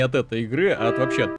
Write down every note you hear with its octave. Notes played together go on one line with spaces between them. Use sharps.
E4 G4 D#5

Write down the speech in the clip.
от этой игры, а от вообще от